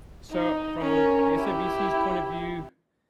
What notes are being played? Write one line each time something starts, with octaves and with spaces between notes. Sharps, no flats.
D#4
C#4 A#4
E4 G4